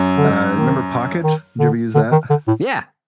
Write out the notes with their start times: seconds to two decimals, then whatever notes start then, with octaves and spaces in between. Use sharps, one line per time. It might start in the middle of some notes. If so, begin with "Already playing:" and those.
Already playing: F#2
0.17 D3
0.53 D#3
1.23 D#3
1.59 D3
1.95 D3
2.12 D#3
2.30 D3
2.48 A2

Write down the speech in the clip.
uh remember pocket did you ever use that Yeah.